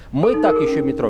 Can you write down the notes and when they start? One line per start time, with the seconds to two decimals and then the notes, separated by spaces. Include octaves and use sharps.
0.23 A4
0.34 D#4
0.45 A#4
0.56 G#4
0.67 C#4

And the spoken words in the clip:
Мы так еще метро